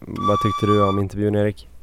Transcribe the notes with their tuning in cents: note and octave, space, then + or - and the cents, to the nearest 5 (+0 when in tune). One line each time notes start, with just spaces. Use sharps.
D6 -25